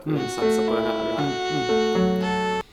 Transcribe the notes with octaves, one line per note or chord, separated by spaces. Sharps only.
F#4
A3
E4
F#4
A3
F#3
A4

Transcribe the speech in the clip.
Vi vill Mm. satsa på det här och det här. Mm, mm.